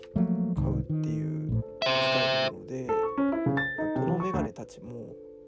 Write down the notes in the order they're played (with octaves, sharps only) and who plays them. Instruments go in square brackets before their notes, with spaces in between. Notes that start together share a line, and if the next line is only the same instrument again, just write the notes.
[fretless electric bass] F3 F#3 A3 A#3
C2 G#2 D#3
D#3
A#1 A2
[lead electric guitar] C5 E5
[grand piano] A4
C#6
C#4
E4
C#3
A6
D#4
C3
E3
C#6
D2